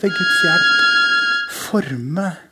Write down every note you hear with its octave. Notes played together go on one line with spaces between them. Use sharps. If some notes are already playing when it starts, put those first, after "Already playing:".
F6 G#6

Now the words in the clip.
ved Guds hjelp forme